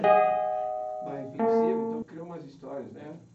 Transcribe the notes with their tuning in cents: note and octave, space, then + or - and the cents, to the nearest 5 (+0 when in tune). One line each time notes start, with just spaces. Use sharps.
G#4 -25 D#5 +0 F#5 +0
A#3 -40 A5 +0